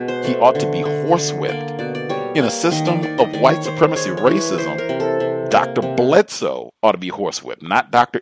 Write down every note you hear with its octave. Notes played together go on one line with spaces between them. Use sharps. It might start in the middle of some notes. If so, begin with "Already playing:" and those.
Already playing: B2 G#3
C5
A3
D3
D3
D3
A#3 D5
B2 D5
D5
G3 C#5
A#3
D#3 D#5
D5
D#3 D5
D#5
D#3 D5
C#5
D#3 C5
G#3 C#5
C#5
E3
B4
E3 C5
A#4
C3
A4
C3
A#3
C3